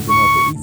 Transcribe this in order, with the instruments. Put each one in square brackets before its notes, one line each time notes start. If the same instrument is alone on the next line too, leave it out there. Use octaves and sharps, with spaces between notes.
[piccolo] C#6